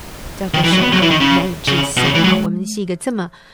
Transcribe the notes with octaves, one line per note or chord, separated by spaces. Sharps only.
D#3
E3
F#3
B3
F#3
E3
D#3
C#3
C#3
B2
C#3
E3
F#3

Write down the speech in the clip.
叫做什么难以置信哈！嗯、我们是一个这么